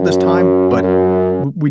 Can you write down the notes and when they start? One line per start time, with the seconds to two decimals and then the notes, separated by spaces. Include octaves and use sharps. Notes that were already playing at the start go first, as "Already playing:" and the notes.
Already playing: F#2
0.83 F#2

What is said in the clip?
this time, but we